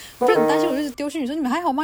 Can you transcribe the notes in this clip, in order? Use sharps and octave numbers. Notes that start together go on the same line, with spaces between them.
B3
A4
D#3